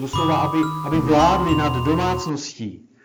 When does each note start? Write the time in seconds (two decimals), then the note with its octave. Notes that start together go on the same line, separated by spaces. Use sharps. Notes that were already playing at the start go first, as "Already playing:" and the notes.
0.13 G2 C#3 E3 B5 D6 D#6
0.63 D#3 F6
0.93 E1 B2 A3
1.20 C#2 C4 A#5 C6
1.49 E2 B2 F7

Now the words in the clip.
doslova, aby, aby vládly nad domácností.